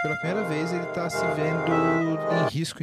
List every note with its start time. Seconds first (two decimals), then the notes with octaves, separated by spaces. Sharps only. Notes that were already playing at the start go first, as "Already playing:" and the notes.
Already playing: F5
0.21 F2 C3 D#3 G#3
1.10 F2 C3 D#3 G#3 F5
1.40 F5
1.70 E5
2.00 F2 C3 D#3 G#3 D#5
2.30 D5